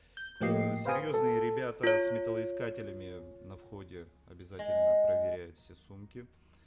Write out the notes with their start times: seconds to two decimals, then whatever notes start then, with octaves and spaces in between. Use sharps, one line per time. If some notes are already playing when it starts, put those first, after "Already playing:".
0.17 G6
0.41 A2 F3 A#3 G4 D#5 C7
0.85 B4 C5 F5 G5 G#5 D#6
1.14 A4
1.84 F4 C#5
4.59 G#3